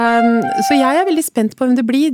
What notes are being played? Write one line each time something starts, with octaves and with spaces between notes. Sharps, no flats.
F5
G5
G5
F5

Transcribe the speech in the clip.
um, så, jeg er veldig spent på hvem det blir.